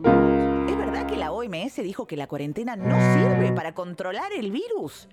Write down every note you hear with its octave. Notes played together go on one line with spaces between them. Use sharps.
C#2 F4 A#4
B2 F#3